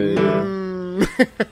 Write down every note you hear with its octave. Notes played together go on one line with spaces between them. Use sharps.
D3 E3